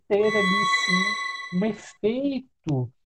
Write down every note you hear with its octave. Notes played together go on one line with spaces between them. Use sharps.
C#6 B6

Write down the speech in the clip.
ter ali sim um efeito